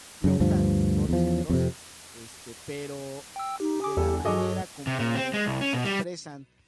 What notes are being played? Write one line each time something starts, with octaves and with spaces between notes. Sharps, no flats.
F#2 C#3 F#3
D2 G2 F3
E2 F3
F2 C3
G5 E6
D#4 G4
G#5 D6 D#6
E2 G3 A4
G2 F#3 F#4 G#4 A4 D#5 C#6 D6
C3
A#2
C4
G#3
C2
C#4
B2
G3